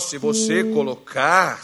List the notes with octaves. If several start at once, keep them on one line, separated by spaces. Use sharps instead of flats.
A3